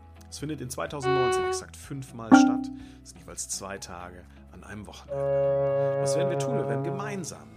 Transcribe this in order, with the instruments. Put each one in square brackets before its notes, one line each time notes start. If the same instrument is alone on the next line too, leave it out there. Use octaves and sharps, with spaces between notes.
[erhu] F#4
[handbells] C4 D4 G5 F6
[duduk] C#3 [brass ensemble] C#5